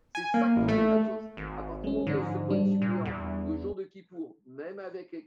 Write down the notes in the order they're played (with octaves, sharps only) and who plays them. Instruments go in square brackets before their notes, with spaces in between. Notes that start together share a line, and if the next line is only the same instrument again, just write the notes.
[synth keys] G#5
A#3
A1
A3
[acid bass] G#1
[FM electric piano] G#3 C#4
[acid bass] G#2 [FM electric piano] D3 F3 D4
[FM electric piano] G3 D4
[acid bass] A#2
E2